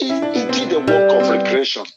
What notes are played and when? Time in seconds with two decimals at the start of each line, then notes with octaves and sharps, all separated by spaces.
0.09 E4
0.22 D4
0.35 B3
0.49 C4
0.88 G3
1.20 C4
1.28 B3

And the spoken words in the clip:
he, he did a work of recreation